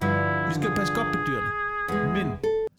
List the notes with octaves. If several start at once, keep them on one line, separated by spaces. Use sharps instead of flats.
G2 D3 F3 E4
G#4
E2 G#3
A4